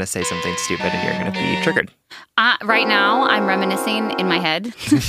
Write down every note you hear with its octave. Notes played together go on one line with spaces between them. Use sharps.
E3 B3 B4 C6
F#3 D#4 A5
D#2 D4 A#5
C4 C#4 E4 F#4 A#4 C5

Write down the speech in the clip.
to say something stupid, and you're going to be triggered. Uh, right now, I'm reminiscing in my head